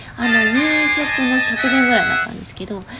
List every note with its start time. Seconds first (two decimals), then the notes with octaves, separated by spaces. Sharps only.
0.21 G4 D#5 F5 A5
0.55 F#4 B4 C#5 G#5 C6 D6
1.00 D#5 G#5 A5
1.58 G#4 E5 F#5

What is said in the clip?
あの夕食の直前ぐらいだったんですけど